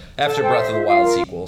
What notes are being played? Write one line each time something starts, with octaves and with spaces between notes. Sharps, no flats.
A4 A5
C5 G5
C5 E5
F4 E5
F4 F5
A#4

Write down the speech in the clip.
after Breath of the Wild sequel.